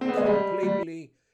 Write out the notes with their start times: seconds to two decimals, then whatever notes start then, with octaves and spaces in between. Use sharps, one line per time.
0.01 C4
0.09 B3
0.17 G#3
0.25 G3
0.63 G3